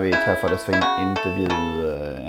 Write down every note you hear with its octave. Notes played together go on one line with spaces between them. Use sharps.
C#3 E4
A3
E4
C#3 F#4
A3 A4
C#3 A4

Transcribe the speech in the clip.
vi träffades för intervju eh,